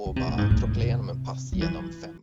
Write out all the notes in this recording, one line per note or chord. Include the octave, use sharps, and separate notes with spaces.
C#3
C3
A2
G#2
A2
A2
C3
F#3
E3